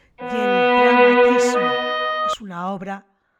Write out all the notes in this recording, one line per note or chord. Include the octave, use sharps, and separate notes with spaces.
B3
D#5